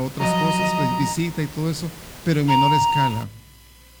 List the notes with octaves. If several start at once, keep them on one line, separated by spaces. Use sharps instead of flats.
F3 F#3 D#5 A#5
A#5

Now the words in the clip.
otras cosas, pues, visita y todo eso, pero en menor escala